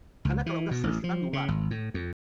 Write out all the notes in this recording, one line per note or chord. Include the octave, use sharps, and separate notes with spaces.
C#2
E3
B2
A1
F3
C#3
G#1
A2
F2